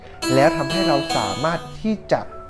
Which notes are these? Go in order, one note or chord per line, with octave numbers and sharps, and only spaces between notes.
E4
E3
B3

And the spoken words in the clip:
แล้วทำให้เราสามารถที่จะ